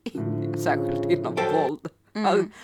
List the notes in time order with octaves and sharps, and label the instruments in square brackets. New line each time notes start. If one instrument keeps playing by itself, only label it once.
[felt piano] A2 D3 [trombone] F3
[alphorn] C#3
[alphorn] F#3 [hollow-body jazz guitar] A4 C5 G5